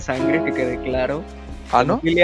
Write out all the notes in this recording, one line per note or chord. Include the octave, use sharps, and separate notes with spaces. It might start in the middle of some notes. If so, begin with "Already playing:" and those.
G#3 C#4 E4 F4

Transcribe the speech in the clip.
sangre, que quede claro. ¿Ah, no?